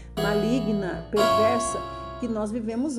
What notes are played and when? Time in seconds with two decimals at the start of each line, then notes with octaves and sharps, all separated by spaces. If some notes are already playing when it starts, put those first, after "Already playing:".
0.17 E3 G#4 F#5
1.17 C#4 E4 F4 A#4 C#5 E5